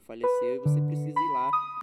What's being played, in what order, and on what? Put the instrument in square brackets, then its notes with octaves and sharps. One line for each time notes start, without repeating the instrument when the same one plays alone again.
[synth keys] B4
D3
B5
D#6